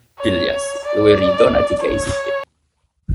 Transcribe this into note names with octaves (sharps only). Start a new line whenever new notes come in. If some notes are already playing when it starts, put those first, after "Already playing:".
C#5
D5
C#5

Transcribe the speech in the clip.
bil yas luwe rido nak dikai sithik.